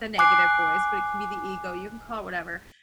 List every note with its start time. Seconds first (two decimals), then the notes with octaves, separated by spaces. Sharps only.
0.18 G#5 D6 F#6 C7